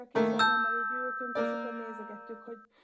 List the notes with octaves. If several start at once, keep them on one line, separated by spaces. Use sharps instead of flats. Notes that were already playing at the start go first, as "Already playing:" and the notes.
D#3 A3 A#3
A5 E6 G6
A#3 A#4 D5